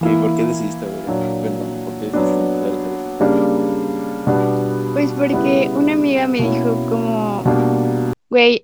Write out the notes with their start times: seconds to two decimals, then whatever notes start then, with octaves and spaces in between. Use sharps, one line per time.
0.01 E3 A#3 E4
1.07 A#2 F#3 A#3 D4
2.13 F#3 B3 D4
3.20 C#3 G3 A#3 D4
4.27 B2 G3 B3 D4
5.33 C#3 G3 B3 E4
6.39 B2 A#3 C#4 E4
7.45 B2 G3 A#3 D4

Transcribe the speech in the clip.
qué, por qué decidiste, a ver, cuéntame, por qué decidiste empezar a hacer eso? Pues porque una amiga me dijo como, güey,